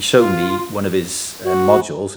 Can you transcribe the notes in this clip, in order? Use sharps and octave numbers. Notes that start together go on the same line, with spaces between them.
F4
F#4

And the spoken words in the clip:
showed me one of his uh, modules,